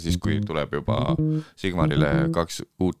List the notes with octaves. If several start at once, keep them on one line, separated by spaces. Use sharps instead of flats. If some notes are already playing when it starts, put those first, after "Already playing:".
F2
G#2
A2
B2
E3
D#3
D#3
D#3
E3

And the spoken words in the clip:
siis kui tuleb juba Sigmarile kaks uut